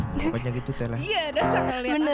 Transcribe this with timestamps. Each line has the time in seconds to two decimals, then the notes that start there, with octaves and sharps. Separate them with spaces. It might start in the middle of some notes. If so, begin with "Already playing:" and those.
Already playing: D#2 C#3
1.41 F2 C3 F3 D#5 F5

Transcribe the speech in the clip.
Ya, Pokoknya gitu teh lah. Iya dosa kalau lihat Bener.